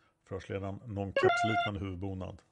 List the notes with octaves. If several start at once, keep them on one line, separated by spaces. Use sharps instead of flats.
C#5
F#4
F5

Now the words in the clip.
Förhörsledaren, någon kepsliknande huvudbonad.